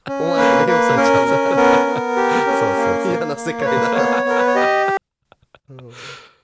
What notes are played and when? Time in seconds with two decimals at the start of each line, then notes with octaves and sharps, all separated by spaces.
0.08 C#4
0.37 A#3 B4
0.67 A#3 B4
0.97 C#4 A#4
1.27 C#4
1.57 B3 A#4
1.87 B3
2.16 G4
2.46 C#4
2.77 A#3
3.06 A#3
3.35 A#3
3.60 C#5
3.65 A#3 B4
3.95 B3 C#5
4.25 B3 A#4
4.39 B4
4.47 C#5
4.55 G4 D#5